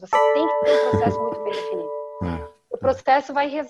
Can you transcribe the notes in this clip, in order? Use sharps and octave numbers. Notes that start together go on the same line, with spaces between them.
A4 D5 B5